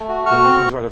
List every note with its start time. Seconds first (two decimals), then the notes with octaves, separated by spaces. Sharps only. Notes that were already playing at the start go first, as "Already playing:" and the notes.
Already playing: A3
0.09 F#4
0.26 F#4 C#6 F6
0.44 C4